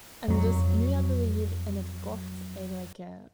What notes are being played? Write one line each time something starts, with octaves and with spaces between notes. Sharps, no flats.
F2 F#3